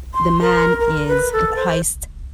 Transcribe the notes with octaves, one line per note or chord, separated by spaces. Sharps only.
C6
A#4
A#4
B4
A4
C5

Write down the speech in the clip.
the man, is the Christ.